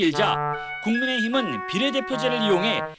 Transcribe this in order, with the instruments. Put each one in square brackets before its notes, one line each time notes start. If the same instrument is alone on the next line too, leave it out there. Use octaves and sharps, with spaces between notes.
[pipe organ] D3
F#5
G#6
F#4
D#3